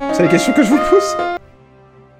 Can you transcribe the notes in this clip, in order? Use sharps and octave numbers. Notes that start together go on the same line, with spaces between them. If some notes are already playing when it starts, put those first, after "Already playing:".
Already playing: C#4
D#4
F5
F4 D#5
F4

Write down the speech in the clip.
C'est les questions que je vous pose